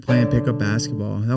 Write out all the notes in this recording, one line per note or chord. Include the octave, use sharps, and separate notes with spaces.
B1 D3 C#5 D5 A5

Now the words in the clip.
playing pickup basketball. That